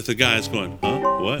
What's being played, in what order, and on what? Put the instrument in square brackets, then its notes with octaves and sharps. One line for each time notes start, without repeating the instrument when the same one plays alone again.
[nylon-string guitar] G2 C#3
[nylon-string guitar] G3 C4 G4 [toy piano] G#5
[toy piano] E4 C#5 C6